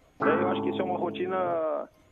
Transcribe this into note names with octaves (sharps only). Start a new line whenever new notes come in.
G#1 C#2 A2 A3 G4 E5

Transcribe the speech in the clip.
Né? Eu acho que isso é uma rotina